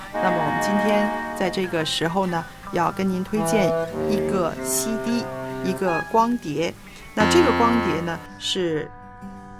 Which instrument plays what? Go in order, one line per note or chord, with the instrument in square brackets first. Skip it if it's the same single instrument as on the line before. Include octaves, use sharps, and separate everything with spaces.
[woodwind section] G#3 A#3 D#4 F#4 D#5
[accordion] E3
D#2
C3
G#5
[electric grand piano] F2